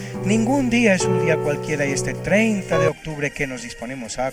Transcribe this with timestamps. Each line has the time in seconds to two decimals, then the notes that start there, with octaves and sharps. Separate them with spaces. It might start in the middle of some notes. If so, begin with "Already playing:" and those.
Already playing: B2 G3
0.14 B2 G3
1.00 B2 F#3 A4
1.86 B2 F#3
2.72 B2 C#5